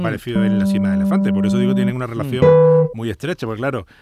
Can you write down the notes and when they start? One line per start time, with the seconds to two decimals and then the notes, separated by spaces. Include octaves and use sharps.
0.35 G3
2.42 D#3 B4